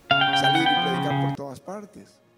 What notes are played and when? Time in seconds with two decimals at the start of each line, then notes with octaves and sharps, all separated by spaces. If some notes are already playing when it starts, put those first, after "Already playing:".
0.11 C#3 F5
0.21 G5
0.28 C#3
0.33 G5
0.43 C#3 G5
0.55 B3 F#5
0.66 G5
0.77 F3
0.94 C#3
1.10 C#3